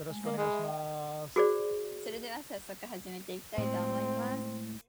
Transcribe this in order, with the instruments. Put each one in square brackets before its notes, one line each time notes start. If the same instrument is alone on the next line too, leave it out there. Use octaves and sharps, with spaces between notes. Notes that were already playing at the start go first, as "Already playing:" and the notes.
[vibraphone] G#3 A3
[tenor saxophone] A#3
[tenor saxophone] G#3 [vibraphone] G#5 B5
[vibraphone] E5
G5
[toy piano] F#4 G#4 C5 D5
[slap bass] A2 G#3 [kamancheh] C4